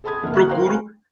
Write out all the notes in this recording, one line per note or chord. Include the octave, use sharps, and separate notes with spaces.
G#4 A4 A5 B5 D#6 G#6
F#1 D2 A#3 B4 E5 F6
C#6 F6 F#6
A#4 C5 F5 G5 A#5
C4 F#4 G#5 F6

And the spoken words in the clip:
procuro